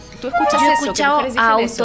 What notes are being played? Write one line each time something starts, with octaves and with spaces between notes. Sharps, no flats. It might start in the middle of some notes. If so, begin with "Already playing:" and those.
F5
G#5
D5
D#6
A#5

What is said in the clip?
tú escuchas yo he escuchado a eso.